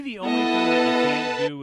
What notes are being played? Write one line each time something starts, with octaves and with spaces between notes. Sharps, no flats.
B3 E4 A4 B4 D#5 A5